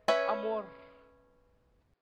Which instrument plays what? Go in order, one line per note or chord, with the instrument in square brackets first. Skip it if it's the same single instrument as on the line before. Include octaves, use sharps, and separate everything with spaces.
[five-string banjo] C#4 B4 C#5 E5 G#5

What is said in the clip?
amor